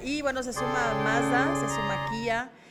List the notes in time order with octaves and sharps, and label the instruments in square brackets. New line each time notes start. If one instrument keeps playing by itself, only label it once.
[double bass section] C#3 [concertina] G#4 D5 C6 [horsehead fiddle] A4 G5
[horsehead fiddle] A#5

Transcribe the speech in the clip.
Y bueno, se suma Mazda, se suma Kia,